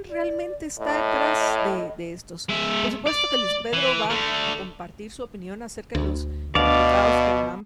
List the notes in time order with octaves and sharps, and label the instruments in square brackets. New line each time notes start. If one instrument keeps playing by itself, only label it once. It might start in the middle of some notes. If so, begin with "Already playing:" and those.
[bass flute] D5
[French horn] A2 [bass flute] D#5
[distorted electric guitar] G#3 E5
D5
E3
D3 A3
[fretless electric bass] D2
[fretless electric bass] D2 [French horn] B2 [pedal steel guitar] D5 F5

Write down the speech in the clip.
realmente está detrás de, de, estos. Por supuesto que Luis Pedro va a compartir su opinión acerca de los diputados que la han